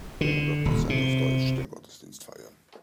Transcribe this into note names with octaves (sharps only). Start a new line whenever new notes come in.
D3
D#1
C3